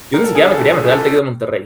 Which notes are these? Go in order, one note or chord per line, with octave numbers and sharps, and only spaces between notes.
A#4
A4
D3 G#4
A4
G1
G#4
G1
A4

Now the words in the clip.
Yo ni siquiera me quería meter al TEC de Monterrey.